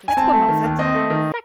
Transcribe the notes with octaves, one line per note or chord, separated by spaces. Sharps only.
G#5
C4 A5
A3
D#3
D#2
C4 D#5
A3
D#3